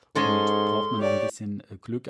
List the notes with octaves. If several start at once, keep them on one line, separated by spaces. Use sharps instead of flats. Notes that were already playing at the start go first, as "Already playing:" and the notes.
G#2 G#3 C#4 A4 C6
G4 C#5 D5